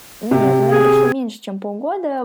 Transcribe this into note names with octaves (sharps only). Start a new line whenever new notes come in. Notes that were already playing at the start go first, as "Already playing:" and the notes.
C3
G#4